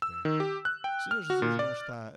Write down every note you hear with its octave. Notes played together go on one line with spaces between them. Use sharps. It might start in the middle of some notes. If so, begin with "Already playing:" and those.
E6
D#3
G4
F#6
G5
F6
F#4
A#2
D5